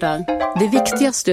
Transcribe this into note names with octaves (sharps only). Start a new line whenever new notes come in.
F5
D#4 C5 F5 G#5
C#5 E5 G5 C6 D6
G#5 A5 C#6
A3 G#4 C5 D5 F5 G5
A3 A#3 B4 F#5 F6